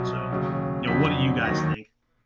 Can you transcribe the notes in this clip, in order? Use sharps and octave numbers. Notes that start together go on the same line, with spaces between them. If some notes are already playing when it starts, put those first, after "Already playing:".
Already playing: C2 B2 F#3
D#2 C#3 F#3
F2 D3 F#3 B6
D#2 D#3 F#3 A#6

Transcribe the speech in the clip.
So, you know, what do you guys think?